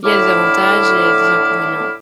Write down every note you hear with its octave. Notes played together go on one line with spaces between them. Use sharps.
A2 D3 E4 D6 F6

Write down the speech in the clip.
Il y a des avantages et des inconvénients.